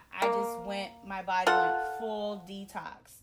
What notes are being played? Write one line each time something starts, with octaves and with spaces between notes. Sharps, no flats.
A#3
F4 A4 F#5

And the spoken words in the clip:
I just went my body went full detox